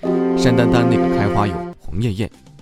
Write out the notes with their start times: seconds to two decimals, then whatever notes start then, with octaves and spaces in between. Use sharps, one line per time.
0.03 F2 F3 F#4 G4 D#5